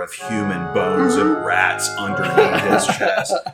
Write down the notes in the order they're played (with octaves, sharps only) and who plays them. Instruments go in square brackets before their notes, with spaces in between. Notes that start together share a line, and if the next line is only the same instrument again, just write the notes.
[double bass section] D3 F#3 G#3 [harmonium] G#4 F#5 [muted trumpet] C#5
[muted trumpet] D4 [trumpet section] A4
[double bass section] G#1 [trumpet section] D#5 [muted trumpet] F5
[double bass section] B2 D3 [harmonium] G3 [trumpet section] C5 C#5 F#5
[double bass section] B1 G2 C3 [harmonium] C#4 D4 G4 [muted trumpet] G#4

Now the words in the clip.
of human bones Mm-hmm. and rats underneath his chest.